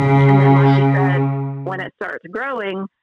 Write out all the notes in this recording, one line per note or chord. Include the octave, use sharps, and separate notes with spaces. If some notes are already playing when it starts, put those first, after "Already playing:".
Already playing: C#3